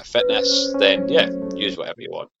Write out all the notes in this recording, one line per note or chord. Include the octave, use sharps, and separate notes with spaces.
B4
C#4 C5
C#4
C#4
F#3
A3
A3